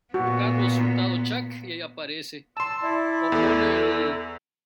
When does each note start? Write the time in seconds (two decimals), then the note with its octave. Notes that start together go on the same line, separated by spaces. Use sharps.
0.14 A#2 B3 F#4
2.57 A5 C6 E6
2.82 E4 D5
3.32 E2 A4